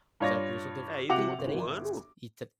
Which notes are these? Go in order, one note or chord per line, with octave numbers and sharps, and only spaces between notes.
G2 F4 C#5 D5 A#6
C3 F#4 F#5 D6 F7
G1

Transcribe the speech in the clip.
O Zach Wilson teve é, e do outro ano? E